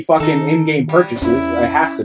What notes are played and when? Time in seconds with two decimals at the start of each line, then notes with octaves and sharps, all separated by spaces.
0.20 D#3 D#4 A4
0.89 G3
1.22 E2 C#4 E4